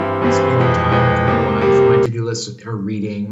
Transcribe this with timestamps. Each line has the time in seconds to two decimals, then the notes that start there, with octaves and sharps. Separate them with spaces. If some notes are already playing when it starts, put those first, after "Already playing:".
Already playing: G2 E3 G3 C4 E4
0.22 G2 E3 G3 C4 E4
0.56 F2 E3 G#3
0.91 F2 E3 G#3
1.27 C3 G3 A#3
1.61 C3 G3 A#3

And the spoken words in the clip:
spending time with my wife. My to do list are reading.